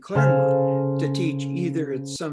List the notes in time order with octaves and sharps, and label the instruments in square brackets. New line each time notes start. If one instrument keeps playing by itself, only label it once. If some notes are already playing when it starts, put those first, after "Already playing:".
[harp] C#3 A4 C5 F5 G#5 F6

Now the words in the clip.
claremont to teach either at some